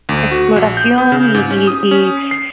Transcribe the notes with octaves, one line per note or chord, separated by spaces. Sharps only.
D2
F#4
A#1
G6
B3
C#3
G#2
C#4
D#6
C#4
C7